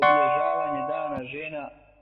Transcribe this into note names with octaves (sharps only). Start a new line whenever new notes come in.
D5 F#5 C6 C#6